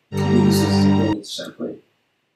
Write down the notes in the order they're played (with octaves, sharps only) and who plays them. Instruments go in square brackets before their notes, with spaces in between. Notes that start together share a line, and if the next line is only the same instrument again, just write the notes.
[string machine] G2 D3 G3 A#5